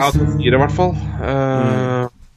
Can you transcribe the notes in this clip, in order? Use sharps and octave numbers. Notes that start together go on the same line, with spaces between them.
D2 G#2 D3 D#3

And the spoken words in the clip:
Ja, topp fire, i hvert fall. Eh,